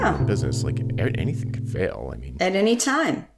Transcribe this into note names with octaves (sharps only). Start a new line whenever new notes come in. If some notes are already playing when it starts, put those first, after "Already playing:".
A2 C3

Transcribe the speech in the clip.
running a business, like anything could fail. I mean, at any time.